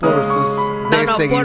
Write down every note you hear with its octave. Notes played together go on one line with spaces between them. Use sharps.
C#3 G#3 C#4 D#6
C#6
B5
B5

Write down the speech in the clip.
por sus No, no, por